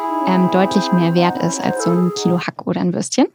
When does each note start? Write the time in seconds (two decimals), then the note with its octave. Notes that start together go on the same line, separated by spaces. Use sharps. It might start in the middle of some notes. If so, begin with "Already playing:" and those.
Already playing: E4 G#4
0.08 D#4
0.21 C#4
0.33 C4
1.13 D#4 F#4
1.33 C#4 E4
1.53 D#4 F#4 C#5
1.67 C5
1.74 E4 G#4
1.80 A4
1.94 G#4
2.13 D#4 F#4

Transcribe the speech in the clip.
ähm, deutlich mehr wert ist als so ein Kilo Hack oder ein Würstchen.